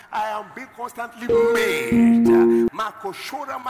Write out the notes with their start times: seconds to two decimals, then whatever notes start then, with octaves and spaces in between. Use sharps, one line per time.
1.29 A#4
1.92 A#3
2.25 F4